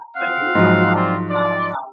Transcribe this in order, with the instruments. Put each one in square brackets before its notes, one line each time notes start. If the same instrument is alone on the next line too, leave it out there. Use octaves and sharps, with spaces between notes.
[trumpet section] C4 F5 F#5
[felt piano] G#2 F3 F#3
[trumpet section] C4 F4 D5
D5